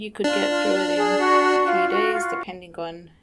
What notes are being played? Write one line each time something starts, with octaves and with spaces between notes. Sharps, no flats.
D4 F4
F4
G#4
F#4
F#4
F4
F#4
F4